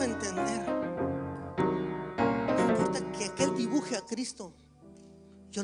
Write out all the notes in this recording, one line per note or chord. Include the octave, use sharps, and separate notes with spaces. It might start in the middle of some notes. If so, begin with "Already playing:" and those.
Already playing: F1 C#3 D#4 F#4
C#2 C#3 C#4 F4
C4 D#4
F3
F#1 F2 C#3 F3
C2 C3 D#3 F#3
C2 A#2 A#3 C#4
C4 D#4
F#3 A#3
F3 A3
C2 C3 D#3 F#3
C3 D#3 F#3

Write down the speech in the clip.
a entender. No importa que aquel dibuje a Cristo, yo